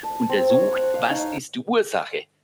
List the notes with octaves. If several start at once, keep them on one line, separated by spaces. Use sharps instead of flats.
A5
C4
C#5
F#5
F5
D#4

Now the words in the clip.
untersucht, was ist die Ursache